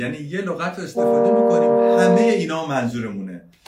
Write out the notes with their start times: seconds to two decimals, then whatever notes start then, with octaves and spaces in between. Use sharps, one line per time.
0.98 G3 A#3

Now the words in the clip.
یعنی یه لغت رو استفاده می‌کنیم همه اینا منظورمونه.